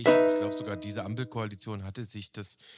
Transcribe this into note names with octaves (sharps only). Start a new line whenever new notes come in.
D#4 B4 E5